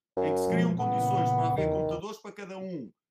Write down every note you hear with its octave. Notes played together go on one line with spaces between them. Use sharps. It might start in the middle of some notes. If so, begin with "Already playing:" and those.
F#2
B2 F3 G#3
A#2 C#3 E3 B3
E2 D#3 E3